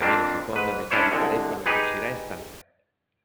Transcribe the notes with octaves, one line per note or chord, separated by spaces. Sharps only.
F2 A#3 C4 D4
G#2 B4
C#4 D4 E4 C5 C#5
C2 D3 G#3
D#4 G4 G#4 B4